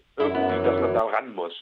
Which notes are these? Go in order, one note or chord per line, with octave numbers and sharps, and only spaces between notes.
F#2 E4
B3
E3
E3
E3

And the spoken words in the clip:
irgendwie, dass man da ran muss.